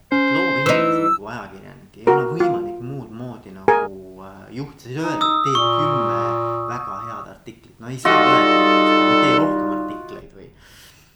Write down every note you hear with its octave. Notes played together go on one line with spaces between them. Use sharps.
C#4 C5
E3 D#4 E6
F#4 A#4
F4
G#4 A#4 G#5
D#4
D#6 E6
A#2 C#6
G3 D#4 F4 F#4 A4 D#5